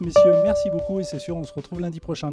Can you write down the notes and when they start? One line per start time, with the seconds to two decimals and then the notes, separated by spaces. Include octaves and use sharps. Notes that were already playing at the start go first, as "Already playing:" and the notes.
0.16 D5